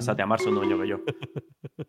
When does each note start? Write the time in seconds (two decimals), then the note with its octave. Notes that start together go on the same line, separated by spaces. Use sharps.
0.40 F#4
0.52 G4
0.63 E4